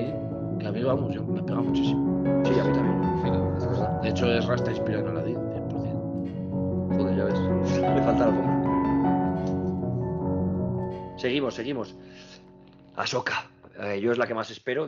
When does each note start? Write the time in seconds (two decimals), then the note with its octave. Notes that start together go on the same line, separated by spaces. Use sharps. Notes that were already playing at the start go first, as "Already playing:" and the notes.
Already playing: A2 E5
0.12 A1
0.31 A1 E5
0.51 F#3
0.70 A2
0.90 A1
1.09 A1
1.28 F#3
1.47 C#3
1.67 C#2
1.86 C#2
2.06 F#3
2.25 C#3 C#5
2.44 C#2 B4
2.64 C#2 B4
2.83 F#3 A5
3.03 E2 A5
3.23 F#1
3.42 F#3
3.61 B2
3.80 E2 F#5
4.00 F#1
4.19 F#3 E5
4.39 B2
4.58 A2 B4
4.77 A1 C#5
4.96 A1 B4
5.17 E3 C#5
5.35 A2 E5
5.55 A1
5.74 A1
5.94 E3
6.13 F#2
6.32 F#1
6.52 F#1
6.71 F#3
6.90 F#2 C#5
7.10 F#1
7.29 F#1 B4
7.50 F#3
7.68 C#3 C#5
7.83 F#5
7.87 C#2 E5
8.07 C#2 F#5
8.27 F#3 A5
8.46 C#3 A5
8.65 C#2 B5
8.85 C#2 A5
9.04 F#3 F#5
9.23 E2 E5
9.42 F#1
9.63 F#3
9.82 B2
10.01 E2 A5
10.21 F#1
10.40 F#3
10.59 B2
10.78 A5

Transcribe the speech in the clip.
Aladdin. Que a mí, vamos, yo, me pega muchísimo. Sí, a mí también, Sí, la verdad es la verdad. De hecho, Ezra está inspirado en Aladdin, 100%. Joder, ya ves. Le falta la alfombra. Seguimos, seguimos. Ahsoka. Eh, yo es la que más espero.